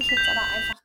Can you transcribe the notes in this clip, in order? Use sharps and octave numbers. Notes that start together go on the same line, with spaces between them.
F7
B6
G6
F#7